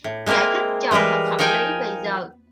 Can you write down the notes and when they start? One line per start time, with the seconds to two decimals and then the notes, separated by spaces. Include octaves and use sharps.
0.04 A2
0.26 G#3 A#3 C4 E4 A#4
0.91 E3 G3 G#3 A#4 B4
1.39 F3 D#4 A#4 G5 G#5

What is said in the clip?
Giải thích cho thật hợp lý bây giờ